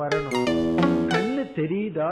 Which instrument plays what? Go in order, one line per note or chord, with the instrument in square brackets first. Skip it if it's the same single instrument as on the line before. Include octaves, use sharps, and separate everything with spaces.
[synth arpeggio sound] G#4
[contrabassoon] B2 [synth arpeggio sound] A#5 C7
[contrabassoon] E2 [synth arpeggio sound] D5
[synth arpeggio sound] F3 C#4
A4 F#5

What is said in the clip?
வரணும். கண்ணு தெரியுதா